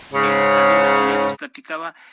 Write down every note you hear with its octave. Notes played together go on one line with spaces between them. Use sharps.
G#2 C#3